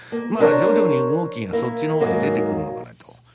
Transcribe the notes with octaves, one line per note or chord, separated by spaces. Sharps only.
A#3
B3 C#4 D4 A#4 C5 C#5
A#3 E4
G#2 D#3 F#3 A#3